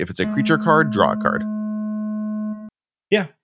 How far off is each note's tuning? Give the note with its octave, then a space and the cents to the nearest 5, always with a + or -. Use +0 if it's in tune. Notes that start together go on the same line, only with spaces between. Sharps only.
G#3 +45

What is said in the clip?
If it's a creature card draw a card. Yeah.